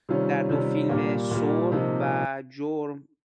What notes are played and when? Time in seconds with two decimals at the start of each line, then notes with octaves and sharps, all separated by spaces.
0.09 C3 D#3 G3 C#4 F4
0.49 C3 D#3 G3 C#4 F4
0.89 A#2 G3 A#3
1.31 A#2 G3 A#3
1.72 C3 F3 A#3 D#4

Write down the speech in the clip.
در دو فیلم سرب و جرم